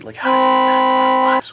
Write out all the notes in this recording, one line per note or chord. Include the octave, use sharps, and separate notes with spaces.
C4 B5